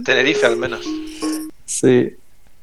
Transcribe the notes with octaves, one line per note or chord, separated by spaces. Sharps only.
G#4
G#4
G#4
F4
D#4
D#4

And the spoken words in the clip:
Tenerife al menos. Sí.